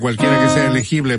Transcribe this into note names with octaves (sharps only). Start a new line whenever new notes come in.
D2 C4 D#4